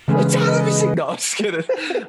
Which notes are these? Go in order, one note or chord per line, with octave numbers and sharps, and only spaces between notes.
C#3 E3 G#3 C#4 G#4 B4
B4 D#5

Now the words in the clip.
It's time to be No, I'm just kidding.